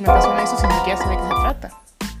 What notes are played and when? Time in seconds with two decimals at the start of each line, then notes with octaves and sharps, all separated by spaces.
0.07 F3 G#3 B3 F4 D6
0.15 B5
0.24 D6
0.38 B5
0.64 B5
0.70 A#5
1.00 B5
1.31 D6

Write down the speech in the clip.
me apasiona eso sin siquiera saber de qué se trata.